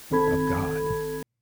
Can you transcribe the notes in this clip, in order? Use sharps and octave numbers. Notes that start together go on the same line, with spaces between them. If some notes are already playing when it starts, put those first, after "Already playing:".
G#1 D#3 C4 A4 B5 G#6